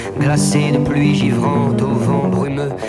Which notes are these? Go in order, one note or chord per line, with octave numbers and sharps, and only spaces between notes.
D3
G3
D3
B3
D3
G3
A#2
F3
A#2
G#3
A#2
F3
F#3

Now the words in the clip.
glacées de pluie givrante au vent brumeux.